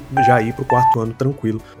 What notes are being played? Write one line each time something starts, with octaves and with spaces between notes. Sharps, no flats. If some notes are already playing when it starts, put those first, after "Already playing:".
G5
A5